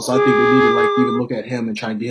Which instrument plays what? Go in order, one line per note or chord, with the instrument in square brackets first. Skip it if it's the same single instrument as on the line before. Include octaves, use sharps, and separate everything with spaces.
[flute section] G#4 D6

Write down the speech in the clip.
So I think they need to like even look at him and try and get